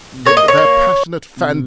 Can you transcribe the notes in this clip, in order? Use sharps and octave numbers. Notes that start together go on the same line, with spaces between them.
A#3 C#5
D#5
C#5
A#3